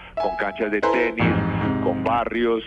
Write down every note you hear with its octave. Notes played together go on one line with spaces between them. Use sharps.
E5 G#5
E4 A4 B4 C5 G#5 A#5
A1 F2 G#2
G#2 C3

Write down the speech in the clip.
con canchas de tenis, con barrios.